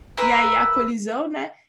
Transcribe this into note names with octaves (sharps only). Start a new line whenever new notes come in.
A#4 B4 E5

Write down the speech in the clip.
e aí a colisão, né?